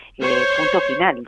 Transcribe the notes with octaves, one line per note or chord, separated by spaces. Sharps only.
C5 C#5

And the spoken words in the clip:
eh, punto final.